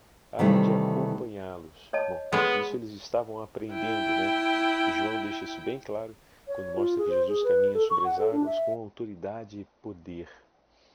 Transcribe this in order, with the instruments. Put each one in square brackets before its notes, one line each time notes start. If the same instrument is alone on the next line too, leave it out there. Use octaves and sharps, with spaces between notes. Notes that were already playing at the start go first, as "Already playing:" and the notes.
[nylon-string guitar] C3 D#3 E3 G3 A3
[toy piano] C#5 D#5 A5
[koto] G#3 G#4 [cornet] B3
[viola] E4 G5
[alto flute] C#5
F4
G#4
C5
G#4
B4
A4
C#6
F#5
A4
D4
E5